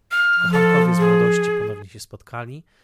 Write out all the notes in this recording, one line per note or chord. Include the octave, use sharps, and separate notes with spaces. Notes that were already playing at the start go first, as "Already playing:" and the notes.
F6
F3
A4
G#4